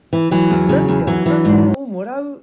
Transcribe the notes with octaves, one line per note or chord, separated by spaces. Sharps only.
E3
E3 F#3
E2
C#3
E2
E3 F#3
E3
G#2